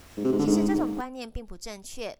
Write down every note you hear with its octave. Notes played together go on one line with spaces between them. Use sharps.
G#2
C3
G#2
D3
G#2